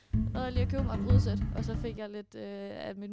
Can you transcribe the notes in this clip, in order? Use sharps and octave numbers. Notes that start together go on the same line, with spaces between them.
A2
F#2
F#2
F#2
G2
G2
C#3
C#3
D3